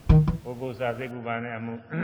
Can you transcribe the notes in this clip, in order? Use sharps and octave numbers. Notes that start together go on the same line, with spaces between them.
D#3
E3